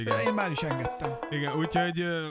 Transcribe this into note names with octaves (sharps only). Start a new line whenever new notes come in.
C#5
B4
G#4
A#4
E4
B3
A#3
E4
A4
A3
F#5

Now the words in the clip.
Igen. én már is engedtem. Igen, úgyhogy